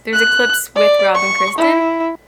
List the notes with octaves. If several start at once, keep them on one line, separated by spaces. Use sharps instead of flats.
F#6
D5
C#6
E4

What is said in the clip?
there's Eclipse with Rob and Kristen